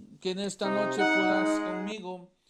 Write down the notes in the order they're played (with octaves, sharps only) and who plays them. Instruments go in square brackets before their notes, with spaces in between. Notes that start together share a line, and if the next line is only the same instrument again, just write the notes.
[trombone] C3 [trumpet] D#4
[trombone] D#4 [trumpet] F#5
[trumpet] G#3